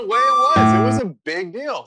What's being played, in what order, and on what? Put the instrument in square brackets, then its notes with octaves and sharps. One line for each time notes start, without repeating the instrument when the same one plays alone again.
[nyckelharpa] D6
[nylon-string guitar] A2